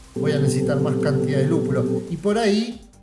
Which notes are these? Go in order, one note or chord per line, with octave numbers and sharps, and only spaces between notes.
A#2 F#3 B3 C4 G4 A4